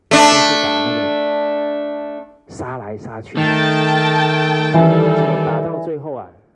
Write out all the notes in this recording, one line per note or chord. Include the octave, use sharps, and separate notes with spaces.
A3 D4
D#3 A3 G5 A5
E3 G3 A4